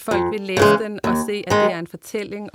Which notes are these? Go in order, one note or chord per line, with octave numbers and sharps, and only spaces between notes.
F2
C#3 E3 G#3
D#2
D#3 G#3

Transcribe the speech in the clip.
folk vil læse den og se, at det er en fortælling